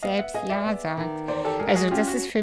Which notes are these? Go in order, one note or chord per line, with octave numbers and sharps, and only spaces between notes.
B3 D#5 F5
E5 F#5
G#4 D#5 F5
D5 E5
B3
D#3
E2 C5 D5
G4 A4
G#3 G#4 A#4
F#4 G#4
C#4 F4 G4
F#4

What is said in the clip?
selbst Ja sagt. Also das ist für